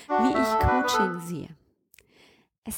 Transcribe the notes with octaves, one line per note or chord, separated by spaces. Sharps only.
D4 F#4
A3 E5
A4
D4 F#4
B4
B3 B4
A4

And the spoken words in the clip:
wie ich Coaching sehe. Es